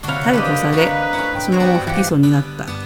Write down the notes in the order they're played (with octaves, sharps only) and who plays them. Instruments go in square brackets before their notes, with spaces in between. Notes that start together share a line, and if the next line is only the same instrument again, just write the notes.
[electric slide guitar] C3 F#3 F5 [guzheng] E4 [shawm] F#5
[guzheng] A#3 C4 B4 [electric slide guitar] D4 D#5 [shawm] G4
[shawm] B4 [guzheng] C#5 F5 [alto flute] A#5
[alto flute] G5
[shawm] F#4 [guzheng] C5 C#5
[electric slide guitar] E3 [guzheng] F3 G4 [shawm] F#5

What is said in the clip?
逮捕されその後不起訴になった